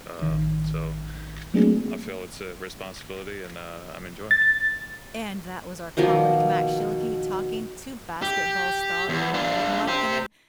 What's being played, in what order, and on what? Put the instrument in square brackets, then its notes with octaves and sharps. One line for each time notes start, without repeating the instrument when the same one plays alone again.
[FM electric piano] A1 D#3
F#3 A3 A#3 C4 D4 G#4
A6
[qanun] B2 D#3 F3 A#3
[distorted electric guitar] G4
E2
D4 F4
G4 C5